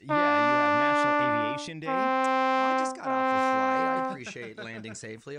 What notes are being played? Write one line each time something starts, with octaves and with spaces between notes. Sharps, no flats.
D4
C4
C4